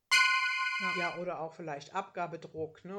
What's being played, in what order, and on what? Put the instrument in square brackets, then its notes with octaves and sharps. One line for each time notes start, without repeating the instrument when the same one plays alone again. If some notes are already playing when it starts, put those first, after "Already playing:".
[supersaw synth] C6 F#6 C7 D7 D#7